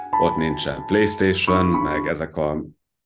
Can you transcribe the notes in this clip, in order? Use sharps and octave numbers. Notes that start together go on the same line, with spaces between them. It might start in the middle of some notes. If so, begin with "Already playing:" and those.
Already playing: F#5 G#5
A5 B5
B5 C#6
B5 C#6